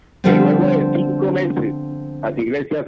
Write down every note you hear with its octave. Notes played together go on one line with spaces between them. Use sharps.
D3 F3 G3 A3 B3 C4